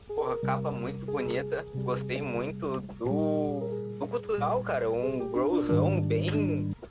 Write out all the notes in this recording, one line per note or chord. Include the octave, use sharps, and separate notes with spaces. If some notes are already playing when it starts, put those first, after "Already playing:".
G#4
A#4
C3 G3
G#4
C3 G3
A#2 G3 G4
A#4
G#4
A#2 G3
G#4
G4
D4
D4
G#2 D#3 G3 D4
D4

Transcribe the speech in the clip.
Porra, capa muito bonita. Gostei muito do, do cultural, cara. Um growzão bem,